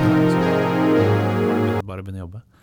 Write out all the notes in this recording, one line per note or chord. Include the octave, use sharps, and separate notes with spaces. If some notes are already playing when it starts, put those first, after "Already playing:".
Already playing: C3 F3 C4 D#4 A#4
G#4
G#2 F#3 A#3 G#4